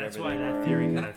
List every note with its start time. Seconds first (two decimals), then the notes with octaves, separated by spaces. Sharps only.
0.24 D4
0.66 E2 E3